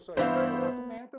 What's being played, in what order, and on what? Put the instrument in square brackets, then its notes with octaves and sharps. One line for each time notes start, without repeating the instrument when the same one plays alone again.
[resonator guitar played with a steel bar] G2 E3 F5 [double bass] B3 [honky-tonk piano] C5